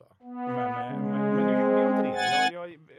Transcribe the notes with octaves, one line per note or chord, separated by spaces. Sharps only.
B3
C#3 G#3
C4
F#5 G#5 A6